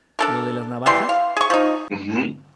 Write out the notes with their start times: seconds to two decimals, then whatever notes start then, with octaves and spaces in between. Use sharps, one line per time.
0.19 D4 A4 A#4
0.86 B2 E3 G3 C6
1.09 F5
1.37 G#4 C#6
1.50 F3 D#4